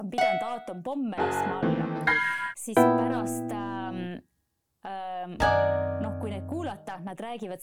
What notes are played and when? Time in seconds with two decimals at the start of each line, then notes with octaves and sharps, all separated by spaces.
0.18 E5 F#5
1.18 F#1 F#4 G#4 G#5 A5 F#6
1.63 D#3 E3 A3 A#3 C4
2.07 B5 F6 G6 G#6 A#6 C7
2.77 A#2 B3 E4 G5
5.40 F#2 D#3 C4 D5 F#5 G#5 A#5